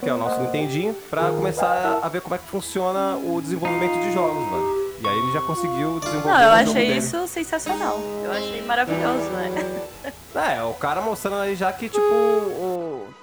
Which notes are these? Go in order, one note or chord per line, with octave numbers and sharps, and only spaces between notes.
B3 C#5
A#3 C5 D#5 F#5
G4
D#3 F4 G#4 A#4
B4 D#5 F5 G5 G#5
E4 A#4 E5 A5 E6
C#4
D#4 F4 F5
G4
C3 C#6
F4
D3 F4 D5
D2
G#3 D#4
C4
E2 E3 G3
F#3
G#4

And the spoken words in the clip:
que é o nosso Nintendinho, pra começar a ver como é que funciona o desenvolvimento de jogos, mano. E aí ele já conseguiu desenvolver Não, eu o jogo achei isso sensacional. Eu achei maravilhoso, né? É, o cara mostrando aí já que, tipo, o-